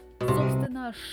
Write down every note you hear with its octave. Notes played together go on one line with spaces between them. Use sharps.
B2
C2 C3